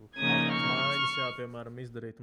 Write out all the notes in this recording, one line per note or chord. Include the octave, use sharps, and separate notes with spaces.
C#3 F3 A#3 D#4 D#6 G#6
C#6 F6